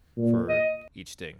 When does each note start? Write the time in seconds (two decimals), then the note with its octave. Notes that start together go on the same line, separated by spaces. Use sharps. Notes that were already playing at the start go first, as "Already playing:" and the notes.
0.17 A#2
0.49 D#5